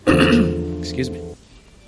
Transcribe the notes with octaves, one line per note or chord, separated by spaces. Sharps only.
E2 D3 F3 C5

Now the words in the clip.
Excuse me.